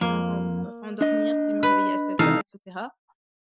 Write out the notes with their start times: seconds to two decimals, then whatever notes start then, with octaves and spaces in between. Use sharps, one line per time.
0.01 F2 A#3
1.01 D4 D#5
1.63 B4
2.19 C3 D#3 E3 D#4 A4 F5